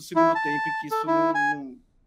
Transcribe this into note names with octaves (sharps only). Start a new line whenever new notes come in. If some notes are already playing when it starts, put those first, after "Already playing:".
E4
A5
A4
E4
G#5